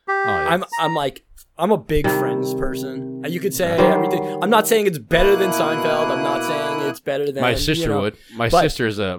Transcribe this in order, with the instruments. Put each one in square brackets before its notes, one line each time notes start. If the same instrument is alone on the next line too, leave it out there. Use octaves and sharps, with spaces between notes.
[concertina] G4
A#5
[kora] C3 D#3 G3
D#3 F#3 G3 C5
[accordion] B2 A#3 E4 D#6 F#6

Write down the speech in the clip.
oh, yeah. I'm I'm like I'm a big Friends person. You could say everything. I'm not saying it's better than Seinfeld. I'm not saying it's better than my you sister know, would my sister is a